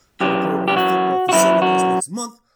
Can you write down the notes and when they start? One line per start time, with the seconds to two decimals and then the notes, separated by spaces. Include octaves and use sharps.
0.20 F#2 E3 G4
0.68 G4
0.77 F#4
1.29 F#4
1.33 F#2 E3 E4
1.62 F#4